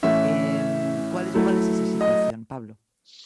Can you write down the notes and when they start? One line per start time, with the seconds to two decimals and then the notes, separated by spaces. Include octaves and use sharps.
0.03 A2 E3 A3 C#4 E5
1.34 F#3 A3 E4
2.01 D#5